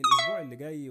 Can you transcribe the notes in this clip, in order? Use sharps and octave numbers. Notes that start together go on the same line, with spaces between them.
D#6
C#6
E5